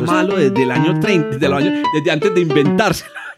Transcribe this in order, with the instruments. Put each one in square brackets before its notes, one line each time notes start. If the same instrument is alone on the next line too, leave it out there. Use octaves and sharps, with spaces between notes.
[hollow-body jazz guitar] D#4
G3
A#4
D#3
A3
F#2
D4
B5
A4
G4
F#3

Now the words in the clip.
malo desde el año 30, desde, el año, desde antes de inventarse.